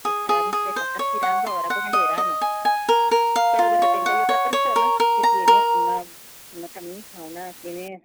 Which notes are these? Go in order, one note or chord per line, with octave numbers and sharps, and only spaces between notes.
G#4
G#4
G#4
C5
C#5
F#5
C6
F#5
D#5
D#5
G#5
G#5
A#4
A#4
F5
F4
C#5
F#5
C#5
C#5
A#4
A#4
A#5
A#4